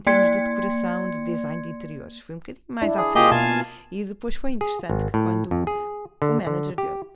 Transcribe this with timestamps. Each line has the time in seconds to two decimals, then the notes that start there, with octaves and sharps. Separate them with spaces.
0.07 A#3 D5 C6 G#6 C#7
2.82 D4 E4
2.98 G#4
3.15 A#3 F4 G4 G#4 D#5
3.31 B2 F5 G#5 A5
4.61 G#4
4.89 G#1
5.14 A2
5.51 F2
5.67 G#4
6.22 D3
6.47 D3
6.78 G4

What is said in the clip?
termos de decoração, de design de interiores. Foi um bocadinho mais à frente. E depois foi interessante que quando o manager dele